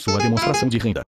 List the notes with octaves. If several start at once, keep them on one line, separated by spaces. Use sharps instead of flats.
A4
G#4
E4
F4
G#4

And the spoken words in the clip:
sua demonstração de renda.